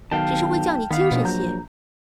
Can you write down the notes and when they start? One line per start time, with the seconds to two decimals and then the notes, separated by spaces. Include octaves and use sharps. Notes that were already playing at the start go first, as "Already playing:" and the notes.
0.11 B1 D#3 F5 G5 A5
0.91 D#3 B3 F5
1.12 A#1 B2
1.25 F#3 A#5 G6